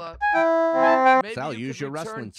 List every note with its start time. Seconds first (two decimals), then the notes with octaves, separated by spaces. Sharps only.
0.22 G#5
0.34 E4 G5
0.74 C4
0.82 G#5
0.86 A5
1.05 G5